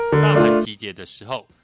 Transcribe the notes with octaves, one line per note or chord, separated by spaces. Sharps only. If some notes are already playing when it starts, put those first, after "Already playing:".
Already playing: A#4
D3
A3 D4 F4